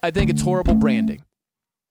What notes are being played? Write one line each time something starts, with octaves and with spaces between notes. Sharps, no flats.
D3 A3
A3 C#4